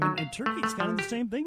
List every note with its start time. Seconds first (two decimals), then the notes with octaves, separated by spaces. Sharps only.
0.02 F#3
0.18 F5
0.46 A3
0.63 A3
0.80 F3
0.99 G4